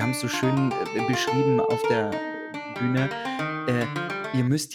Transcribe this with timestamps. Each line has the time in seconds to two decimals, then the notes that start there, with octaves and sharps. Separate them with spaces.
0.01 D4
0.33 F4
0.43 D#4
0.57 F4
0.71 G4
0.85 A4
0.99 G4
1.13 F4
1.27 A4
1.70 A4
1.84 A#4
2.12 D#4
2.54 D4
2.76 G3
2.97 G3
3.11 A#3
3.25 C4
3.39 D#3
3.81 D3
3.96 F3
4.10 G3
4.24 A3